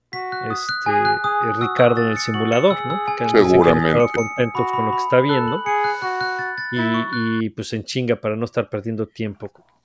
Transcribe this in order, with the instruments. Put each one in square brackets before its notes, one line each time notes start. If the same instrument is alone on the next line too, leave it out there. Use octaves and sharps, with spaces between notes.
[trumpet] F#4 [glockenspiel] B6
[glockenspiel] F#6
D#6
F#6
[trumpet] G#4 [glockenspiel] G#5
[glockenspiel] F#6
[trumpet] G#4 [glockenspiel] D#6
[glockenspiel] D#6
[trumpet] F#4 [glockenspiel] E6
[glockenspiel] E6
A6
C#7
[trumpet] F#4 [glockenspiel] F#7
[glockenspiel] C#7
[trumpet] G#4 [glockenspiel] E6
[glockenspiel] E6
G#5
G#5
G#5
D#6
D#6
C#7
C#7
C#7
[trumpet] F#4 [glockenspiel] B5
[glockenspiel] B5
B5
B5
[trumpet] A4 [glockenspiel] F#6
[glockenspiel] F#7
[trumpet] G#4 [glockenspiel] C#7
[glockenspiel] F#6
[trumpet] F#4 [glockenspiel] F#6
[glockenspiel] F#6
A6
A6
[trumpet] E4 [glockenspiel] A6
[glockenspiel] C#6
F#6